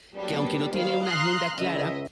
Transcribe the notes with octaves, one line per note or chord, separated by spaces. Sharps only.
F#3 G3 A#3 B3 D4 G4
D#3 G3 C5 F5
F5 A#5 C6 D#6 F6 F#6
C#2 C#3 D#5 E5